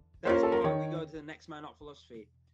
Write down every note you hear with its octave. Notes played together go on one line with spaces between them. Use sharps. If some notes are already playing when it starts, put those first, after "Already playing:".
A#3 C#4 F4 C5
A#4
A4
A#4
D#3 C#5